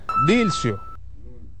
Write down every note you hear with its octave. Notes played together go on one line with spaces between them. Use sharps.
E6